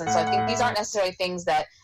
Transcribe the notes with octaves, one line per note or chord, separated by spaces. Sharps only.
A2 F#5
F#5
A2
E5